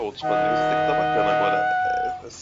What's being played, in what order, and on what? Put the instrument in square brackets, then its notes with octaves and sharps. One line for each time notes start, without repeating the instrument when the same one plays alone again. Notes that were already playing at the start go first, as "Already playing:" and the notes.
[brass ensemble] D#3 D#5 [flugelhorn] F#5